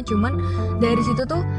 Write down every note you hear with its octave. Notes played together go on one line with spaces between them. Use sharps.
F#2 D6
F3
A3
D3 C#6